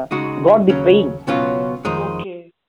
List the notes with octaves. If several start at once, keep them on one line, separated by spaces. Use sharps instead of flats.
C#3 G#3 D#4 F#4
D#2 C#3 F#3 C#4
C#2 B2 F#3 C#4 F4
F2 D#3 G#3 D#4